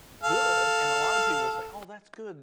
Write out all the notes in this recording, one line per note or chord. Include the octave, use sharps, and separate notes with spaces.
A4 F5